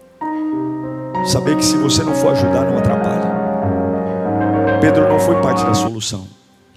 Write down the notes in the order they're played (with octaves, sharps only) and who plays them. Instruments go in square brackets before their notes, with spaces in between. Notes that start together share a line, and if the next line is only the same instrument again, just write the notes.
[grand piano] D#4 A#5
C3
C4
F#3 A#5
D#4
C3
C#4
F#2
G#3
D#5
F5
F3 F#5
C#4 F5
F#2 F5
C#4 D#5
G#2
C5
A#3 C#5
C5
F#3 C#5
A#5
C#4
C#6
G#2 C#6
D#6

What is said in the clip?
Saber que se você não for ajudar, não atrapalhe. Pedro não foi parte da solução.